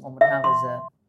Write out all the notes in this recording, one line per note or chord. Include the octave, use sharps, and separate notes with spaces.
E5
C6